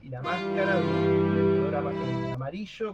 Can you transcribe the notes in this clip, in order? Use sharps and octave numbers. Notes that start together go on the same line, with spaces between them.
G2 E3 G3 F4
F4
E4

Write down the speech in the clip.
y la máscara del color eh, amarillo